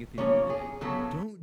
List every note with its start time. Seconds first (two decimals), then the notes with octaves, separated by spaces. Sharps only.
0.18 C#3 F3 A#3 C#4 C#5
0.50 G#4
0.81 C#3 F#3 B3 A4